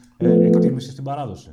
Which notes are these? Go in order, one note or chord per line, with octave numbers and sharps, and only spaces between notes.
F3 A3 B3